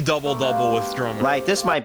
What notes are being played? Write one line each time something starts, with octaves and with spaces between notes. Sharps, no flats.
G2 A3 A#4 C#6
B2 G4 F5 C6
C3
F4 G4